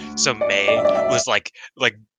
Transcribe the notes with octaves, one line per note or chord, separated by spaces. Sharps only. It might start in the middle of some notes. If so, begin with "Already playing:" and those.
Already playing: D2
D5
D5
E5
D5
E5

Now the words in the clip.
so May was like like